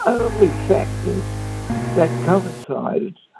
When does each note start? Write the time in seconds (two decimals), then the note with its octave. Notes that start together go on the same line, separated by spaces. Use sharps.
0.18 G#1
1.70 B2 A#3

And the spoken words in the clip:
only factors that coincided